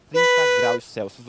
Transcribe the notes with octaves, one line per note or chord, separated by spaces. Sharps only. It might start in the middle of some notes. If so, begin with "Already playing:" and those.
B4